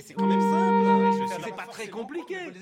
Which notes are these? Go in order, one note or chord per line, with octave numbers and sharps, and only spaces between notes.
G3 A#4